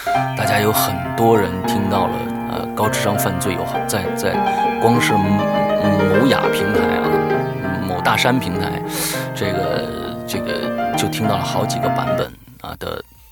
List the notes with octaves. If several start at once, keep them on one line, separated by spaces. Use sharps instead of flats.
F5
C3 G5
C3 F5
C3 F5
C3
A#3 A#5
A#2 G#5
A#3 G5
A#2
A#3
C3 C5
D5
D#5
C3 F5
C3
F5
A#3 G5
A#3
G3 G#5
G5
G#5
A#3
D#3 C6
G#5
G#3
D5
G#3 D5
D#5
D#3 D5
A#4
G3 C5
C5
A#3 A#4
G4
A#3 G#4
D#3 G#4
G4
C3 G4
C3
F3
F3
D#3 G#4
D#3
C3 C5
D#3 D#5
F5
D#5
A#2
A#2
A#2 D5
C5
A#2 D5
F5
D#3 G5
C3 F5
C3
C3 F5
D#5